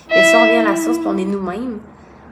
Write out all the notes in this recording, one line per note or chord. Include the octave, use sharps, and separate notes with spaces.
E4 E5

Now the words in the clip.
Et si on revient à la source, puis on est nous-mêmes,